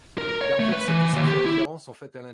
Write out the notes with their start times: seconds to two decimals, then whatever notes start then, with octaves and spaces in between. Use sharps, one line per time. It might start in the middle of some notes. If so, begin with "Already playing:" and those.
0.18 A#4
0.41 C#5
0.59 A3
0.72 B4
0.88 E3
1.13 D#2
1.27 G4
1.46 E4